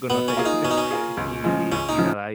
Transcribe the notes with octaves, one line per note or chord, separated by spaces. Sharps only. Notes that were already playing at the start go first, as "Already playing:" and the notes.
B2 B3
C#4
A#3 F4 G#4
D#4
B2 C#4
D#4
C#4
A#3 F4 G#4
C#2
C#3 F3 G#3
C#2 C#4
D#4
C#3 F3